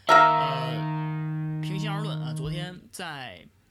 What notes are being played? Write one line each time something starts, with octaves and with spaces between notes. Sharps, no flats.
D#3 A#3 A#4 E5